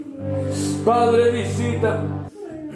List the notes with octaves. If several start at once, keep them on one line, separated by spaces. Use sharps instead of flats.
G2 D3